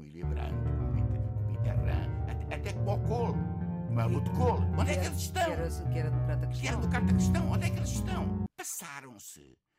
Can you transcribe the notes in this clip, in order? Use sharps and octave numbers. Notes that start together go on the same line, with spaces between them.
D2 D3
A#2
D2 D3
B1 B2
G#2
G#2
A#2
B1 B2
D2 D3
D#2 D#3
D#2 D#3
D2 D3
D2 D3
G#2
A#2
D2 D3
D#2 D#3
F2 F3
D#2 D#3
F2 F3
A#2
F2 F3
F#2 F#3
D#3
F2 F3
D#2 D#3
D2 D3
B2
D3
B1 B2
D2 D3
F2 F3
F#2 F#3
B1 B2
A#2
G#2
A#2
B1 B2
G#2 G#3
F#2 F#3
D3